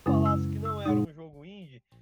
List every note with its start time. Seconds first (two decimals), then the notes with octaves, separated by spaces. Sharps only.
0.06 F#2 C#3 G#3 C#4 E4 D#6
0.26 E6
0.65 E6
0.85 A#2 G#3 D#4 D#6